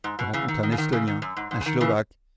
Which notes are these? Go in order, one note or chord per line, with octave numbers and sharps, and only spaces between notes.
G#2
B2
C#3 E3
D#3
D#3
C#3
D#3
C#3 E3
D#3
F#2
G#2
G#2
C#3
D#3
C#3 E3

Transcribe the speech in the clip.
je rencontre un Estonien, un Slovaque,